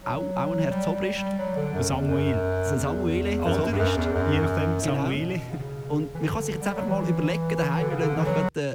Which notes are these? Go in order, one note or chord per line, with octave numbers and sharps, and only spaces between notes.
F#3
G3
G3
G3
F#3
D3
F#2
E2
F#2
E2
F#2
F#2
G2
F#2
E2
F#2
A2
B2
C#3
E3
D3
G3
F#3
E3
E3
D3
C#3
D3
E3
F#3